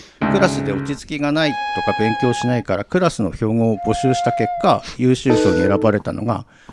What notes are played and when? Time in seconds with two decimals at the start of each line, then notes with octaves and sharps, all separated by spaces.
0.21 D2 G#2 C#3
1.40 G#5
3.75 F5
5.30 D#4 A4 B4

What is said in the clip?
クラスで落ち着きがないとか勉強しないからクラスの標語を募集した結果優秀賞に選ばれたのが